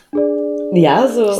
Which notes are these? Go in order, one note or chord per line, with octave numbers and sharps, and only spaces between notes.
D4 G#4 D5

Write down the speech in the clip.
Ja, zo...